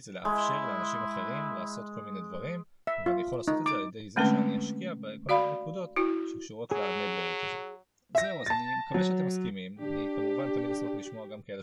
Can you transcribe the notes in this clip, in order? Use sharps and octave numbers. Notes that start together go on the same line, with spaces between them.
G#3 E4
E5
F4
D#4
D6
D3 G#3 A3 C4 C#4 B4
F#4 D5 F5 B5
E4 F#4
F#3 G#4
E5 A#6
A5 A6
F#3
D4 G4